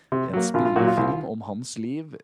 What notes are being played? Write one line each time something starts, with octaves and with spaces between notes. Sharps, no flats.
C3
F#3 A#3
A#1 F4
F4
A#2 F#3 F#4
F4
C2